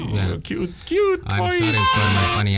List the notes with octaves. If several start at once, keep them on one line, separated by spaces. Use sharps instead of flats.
A4
C5
D3 A3
F4 D5